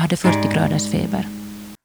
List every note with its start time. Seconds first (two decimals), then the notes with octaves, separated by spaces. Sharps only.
0.24 G#2 G3 G#3 D5